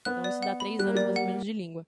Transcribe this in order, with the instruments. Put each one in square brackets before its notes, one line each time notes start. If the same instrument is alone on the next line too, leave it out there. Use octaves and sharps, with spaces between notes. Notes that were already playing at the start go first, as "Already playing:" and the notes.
[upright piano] B3 [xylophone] F#6
[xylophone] D5
F#5
B5
[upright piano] G3 [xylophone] F#6
[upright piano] A#3
[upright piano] G3 [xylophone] D5
[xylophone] F#5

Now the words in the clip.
Então, isso dá três anos mais ou menos de língua.